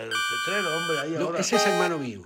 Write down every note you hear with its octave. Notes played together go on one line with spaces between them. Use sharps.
D6 F#6 G6
G#4 D#5 G5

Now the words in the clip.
El cetrero, hombre, ahí No, ahora. ese es hermano mío.